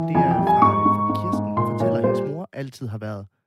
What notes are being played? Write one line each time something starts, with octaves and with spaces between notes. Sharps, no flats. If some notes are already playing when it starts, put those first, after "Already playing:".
Already playing: E3
F2 G#5
G5
G3
G#5
G#2 C#6
G#2
G#2
G#2
A#2 C6
A#2 C#5
G3 C5